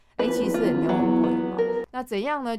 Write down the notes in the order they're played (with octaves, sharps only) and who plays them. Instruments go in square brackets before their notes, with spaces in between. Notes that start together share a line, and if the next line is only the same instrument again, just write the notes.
[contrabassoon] E2 [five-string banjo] B4
[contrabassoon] F2
E2
F2
E2
[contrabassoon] F2 [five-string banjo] F4
[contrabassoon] E2
F#2
F2
[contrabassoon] E2 [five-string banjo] F#3
[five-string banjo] B3
A#4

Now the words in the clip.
哎，其实也没有很贵，哈。那怎样呢？